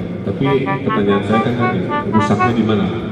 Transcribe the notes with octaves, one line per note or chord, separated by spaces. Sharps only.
G3
G3
A3
C#4
G4
F#4
D4
E4
D4
F#4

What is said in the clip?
Tapi pertanyaan saya kan tadi, rusaknya di mana?